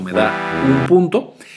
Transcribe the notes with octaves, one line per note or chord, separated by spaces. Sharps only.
F#2 E3 G3 B3
E2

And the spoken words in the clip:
me da un punto.